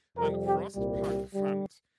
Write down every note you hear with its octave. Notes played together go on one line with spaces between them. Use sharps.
F2 C3 G3 A#4
G4
C2 A#2 G3
D3 G3